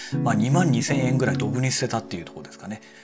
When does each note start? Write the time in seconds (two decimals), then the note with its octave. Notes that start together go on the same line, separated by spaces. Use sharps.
0.12 C#3 E3 B3
0.51 C#3 E3 B3
0.88 C#3 E3 B3 D#4
1.26 C#3 B3